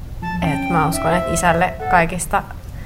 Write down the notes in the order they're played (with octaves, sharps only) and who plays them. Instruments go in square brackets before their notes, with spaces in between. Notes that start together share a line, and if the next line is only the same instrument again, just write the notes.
[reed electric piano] F3 [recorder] A5
[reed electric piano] C#4 [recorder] G5
[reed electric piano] D#4 [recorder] E5
[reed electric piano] C5
[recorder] A4 [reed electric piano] F#5